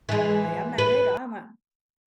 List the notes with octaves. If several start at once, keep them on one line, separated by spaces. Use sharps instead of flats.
E3 G#3
B4